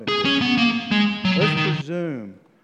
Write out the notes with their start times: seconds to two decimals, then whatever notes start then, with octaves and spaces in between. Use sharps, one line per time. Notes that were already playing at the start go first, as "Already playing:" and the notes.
0.08 G#4
0.25 C#4
0.42 B3
0.58 A#3
0.91 G#3
1.25 F#3
1.41 D#3
1.57 D#3